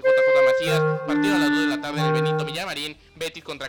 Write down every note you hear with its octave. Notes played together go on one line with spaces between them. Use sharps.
C5
D#3
D4
D#3